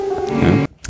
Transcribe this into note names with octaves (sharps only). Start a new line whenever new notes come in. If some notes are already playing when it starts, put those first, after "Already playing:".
Already playing: G4 G#4
F#4
D3 G3 A#3 C#4